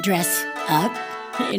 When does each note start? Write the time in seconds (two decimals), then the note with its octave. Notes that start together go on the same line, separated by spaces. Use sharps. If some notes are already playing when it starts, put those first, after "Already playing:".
Already playing: E5
0.18 D4 A4
0.56 B3 E4 A4 F#5
0.94 A3 F#4 A4
1.33 B3 F#4 A4 E5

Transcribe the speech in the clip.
dress up, you